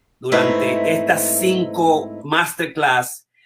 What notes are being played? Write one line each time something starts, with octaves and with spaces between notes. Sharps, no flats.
G#2 A3 C4 D#4 E4 B4